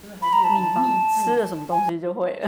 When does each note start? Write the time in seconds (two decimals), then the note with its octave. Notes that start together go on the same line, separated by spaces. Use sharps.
0.22 B5
0.33 A#5
0.44 A5
1.71 G#5